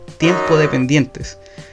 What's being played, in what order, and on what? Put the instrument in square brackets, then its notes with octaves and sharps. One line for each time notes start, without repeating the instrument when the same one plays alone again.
[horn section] F#2 F#3 D#4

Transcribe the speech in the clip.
tiempo dependientes.